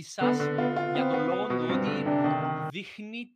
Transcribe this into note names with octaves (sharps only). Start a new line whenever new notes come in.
D3 B3
D3
B3 F4
F4
B3 C4
B3
B3
B2
G2 C4
D3
C3 D4
D#3
D#3